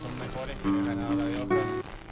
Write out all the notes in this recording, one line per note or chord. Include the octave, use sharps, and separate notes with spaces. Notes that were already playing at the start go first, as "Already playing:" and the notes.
Already playing: D#3
G3
G2
G2
A2 F#4